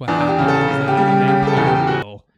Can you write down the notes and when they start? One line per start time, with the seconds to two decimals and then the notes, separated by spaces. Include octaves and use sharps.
0.08 E2 D4
0.28 G4
0.38 C#3
0.48 A4
0.68 C#3
0.88 G4
0.97 G3
1.08 G4
1.27 C#3 G4
1.43 G4
1.47 A4
1.57 E2
1.67 G4
1.87 F#4